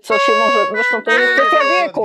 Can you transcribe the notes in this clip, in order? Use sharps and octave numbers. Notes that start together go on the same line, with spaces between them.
C#5
B4
D#4
F#4
D#5
C#5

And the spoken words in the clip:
co się może, zresztą to No nie to jest kwestia wieku,